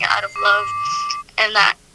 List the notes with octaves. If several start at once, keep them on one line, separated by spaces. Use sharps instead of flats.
C7
D6